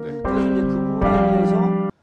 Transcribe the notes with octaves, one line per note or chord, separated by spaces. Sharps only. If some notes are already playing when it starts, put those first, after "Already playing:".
Already playing: A#3 A#4
D3 G3 C4 G4
D3
F3 G3 D4 G4 D5 F5